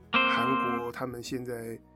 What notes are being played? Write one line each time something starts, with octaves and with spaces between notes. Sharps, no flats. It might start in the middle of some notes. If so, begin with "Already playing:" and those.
A#3 C4 C5